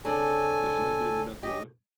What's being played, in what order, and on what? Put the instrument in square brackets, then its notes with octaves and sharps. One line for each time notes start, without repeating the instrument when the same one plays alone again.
[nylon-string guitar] C#3 C4 D4 [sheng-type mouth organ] A4 G#5
[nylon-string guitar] C#4 G4 [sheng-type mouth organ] D#5